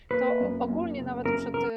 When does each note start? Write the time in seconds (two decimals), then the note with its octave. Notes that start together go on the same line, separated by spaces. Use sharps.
0.11 A#3 B4
0.40 F#2
0.68 F#2
0.97 C#3
1.25 F#2 A#4
1.54 C#3 A#4